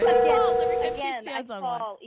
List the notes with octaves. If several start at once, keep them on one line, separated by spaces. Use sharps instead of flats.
A#4 B4 F#5